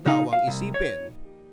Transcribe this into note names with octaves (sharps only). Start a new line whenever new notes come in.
C#3 D#4 F5
F5
C2
C#5